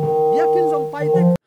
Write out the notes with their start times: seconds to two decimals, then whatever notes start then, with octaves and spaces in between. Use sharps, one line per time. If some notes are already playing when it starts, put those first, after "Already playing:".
Already playing: D#3
1.00 D#3
1.14 F3